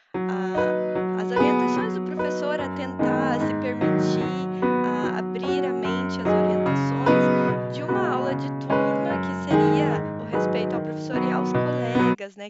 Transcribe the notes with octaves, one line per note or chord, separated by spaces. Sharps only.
F#3
D#4 B4
F#3
B3 G#4 B4
F#3
D#4 B4
F#2
D#3 G#3 B3
G#2
D#3 F#3
F#3
B3 F#4 B4
F#3
C#4 F#4
F#2
F#3 D#4 G#4
C#3
F#3 B3 D#4 B4
B2
G#3 B3 F#4 B4
C#3
G#3 C#4 B4
F#2
D#3 G#3 D#4 G#4
G#2
F#3 D#4 G#4 B4
D#3
F#3 B3
B2
F#3 B3